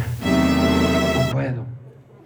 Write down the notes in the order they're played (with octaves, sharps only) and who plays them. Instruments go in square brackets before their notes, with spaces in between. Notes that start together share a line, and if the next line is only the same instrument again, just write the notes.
[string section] E2 C3 D#3 F#3 A3 E5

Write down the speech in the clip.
pero no puedo?